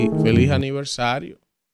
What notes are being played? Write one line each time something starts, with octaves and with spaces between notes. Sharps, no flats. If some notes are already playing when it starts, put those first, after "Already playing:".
Already playing: A3 E4 G#4
D#3
F#2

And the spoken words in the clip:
feliz aniversario.